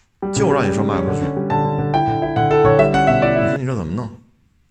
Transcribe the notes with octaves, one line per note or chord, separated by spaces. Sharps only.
G3
C#3
G3
G3
C#3
C#4
D3
C#4
G3
D3 A5
D3
D3
E4 G5
D3
E4
D3 F#5
E4 A4
D3 C#5
G3 E5
C#4 F#5
B2 E5
E4 D5
E4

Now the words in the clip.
就让你说卖不出去，你说你这怎么弄？